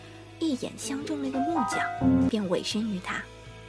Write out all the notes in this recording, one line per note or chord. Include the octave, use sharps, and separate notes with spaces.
A3
G#4
F5 G6 E7
F#5 G5 A#5 B5 D#6 G6
F5 F#5 F6 G6 B6
F2 B2 F#3 C4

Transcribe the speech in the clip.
一眼相中了一个木匠，便委身于他。